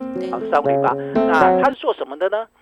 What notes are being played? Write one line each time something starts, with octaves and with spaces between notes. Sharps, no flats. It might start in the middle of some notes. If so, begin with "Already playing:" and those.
Already playing: A#3 C4
F#3
A3
C#3
C#3
A3 C4
F#3